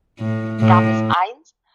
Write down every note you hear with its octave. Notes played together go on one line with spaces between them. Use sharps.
A2
A2